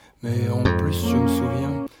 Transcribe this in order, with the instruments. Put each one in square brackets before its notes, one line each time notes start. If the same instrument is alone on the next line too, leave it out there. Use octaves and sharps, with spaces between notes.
[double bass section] G#2
[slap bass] F2
[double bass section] A#3 C#4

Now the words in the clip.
Mais en plus, je me souviens